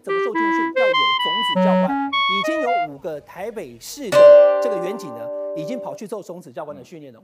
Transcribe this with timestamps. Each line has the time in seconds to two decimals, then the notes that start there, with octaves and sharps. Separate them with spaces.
0.08 G4
0.34 E4
0.76 C5
0.94 C6
1.19 B5
1.55 F#3
1.88 C#4
2.13 C#6
2.44 D#5
2.67 F5
4.12 D4 G4 C5